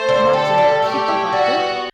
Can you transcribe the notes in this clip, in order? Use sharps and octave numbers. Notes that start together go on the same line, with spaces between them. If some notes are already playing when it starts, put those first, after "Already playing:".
Already playing: A3 C5
D3
G4 A4
G3
A3 G4
E4
G3 F#4
B3